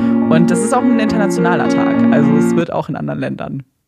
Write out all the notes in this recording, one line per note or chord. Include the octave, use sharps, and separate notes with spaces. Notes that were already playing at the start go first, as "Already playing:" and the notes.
Already playing: A#2 C#4
A#2
A#3
C#4
F3
A#3
C#4
A#2
F3